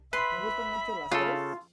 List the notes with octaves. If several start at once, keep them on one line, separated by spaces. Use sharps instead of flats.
B4 E5 B5 C6
C#3 F4 A4